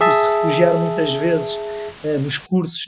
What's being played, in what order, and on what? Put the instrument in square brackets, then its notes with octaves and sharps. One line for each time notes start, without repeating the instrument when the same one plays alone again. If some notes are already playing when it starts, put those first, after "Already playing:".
[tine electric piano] G#4 E5 A5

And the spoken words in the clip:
por se refugiar muitas vezes nos cursos,